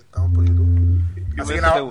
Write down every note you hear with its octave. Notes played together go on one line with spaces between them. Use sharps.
F2
D2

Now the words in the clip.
estamos por YouTube. Así que no,